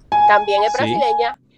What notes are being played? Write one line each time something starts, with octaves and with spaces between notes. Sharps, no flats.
G#5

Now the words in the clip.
también es brasileña.